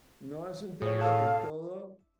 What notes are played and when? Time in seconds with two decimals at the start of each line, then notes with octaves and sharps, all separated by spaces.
0.82 A2 G#4 C#5
1.01 A4 F5 A5